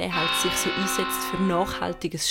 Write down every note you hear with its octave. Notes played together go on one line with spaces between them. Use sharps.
C4 F#4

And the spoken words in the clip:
er halt sich so einsetzt für nachhaltiges